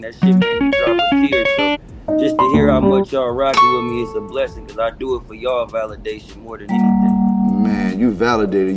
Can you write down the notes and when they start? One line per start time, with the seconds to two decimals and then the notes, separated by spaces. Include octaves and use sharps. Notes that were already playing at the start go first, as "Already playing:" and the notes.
0.23 F#3
0.42 A#4
0.61 C#4
0.73 C#5
0.87 F4
0.99 F5
1.12 C#4
1.33 C#5
1.45 C#5
1.59 D4
2.08 D#4
2.39 C6
2.53 D2
2.82 G3
3.54 A4 C#6
6.69 G3 A#3 F#5